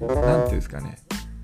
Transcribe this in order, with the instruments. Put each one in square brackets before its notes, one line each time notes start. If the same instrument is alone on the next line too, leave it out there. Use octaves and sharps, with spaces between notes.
[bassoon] A#2
C3
D3
B2